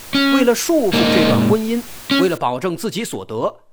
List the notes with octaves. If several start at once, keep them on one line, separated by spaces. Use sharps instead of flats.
C#4
A#2 G#3 A#3 D#4
C#4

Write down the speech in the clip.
为了束缚这段婚姻，为了保证自己所得，